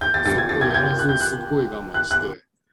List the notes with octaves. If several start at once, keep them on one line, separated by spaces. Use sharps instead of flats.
G6
A6
A6
G#6
A6
G#6
G6
G#6
G6
F#6
G6
F#6
F#6
F#6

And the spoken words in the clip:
そこをやらずにすっごい我慢して